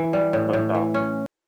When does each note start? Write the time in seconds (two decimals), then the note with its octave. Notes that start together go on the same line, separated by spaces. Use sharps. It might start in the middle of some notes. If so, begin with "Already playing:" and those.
Already playing: E3
0.13 G3
0.33 A2
0.53 A2
0.75 E3
0.94 C#4